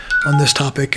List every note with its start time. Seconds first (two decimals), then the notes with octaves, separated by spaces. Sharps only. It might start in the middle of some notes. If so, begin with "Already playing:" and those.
0.10 F#6
0.22 F6
0.33 G#5